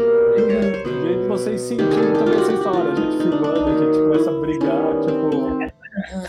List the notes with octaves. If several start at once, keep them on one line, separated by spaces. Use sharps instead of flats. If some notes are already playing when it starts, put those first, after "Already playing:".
Already playing: B2 G3 A#3 A#4
C5
C#5
C#5
C5
B2 F#3 B3
C3 D#3 G3 A#3 G4
G#4
A4
G#4
G4
F4
G4
F#4
G4
F#4
E3 A3 F4
D#4
D#4
D4
D4
D#4
D#3 F#3 A#3
E4
D#3 G3 B3 C#4
C4
C4